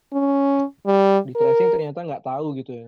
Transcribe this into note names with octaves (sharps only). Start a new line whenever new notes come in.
C#4
G3
A#4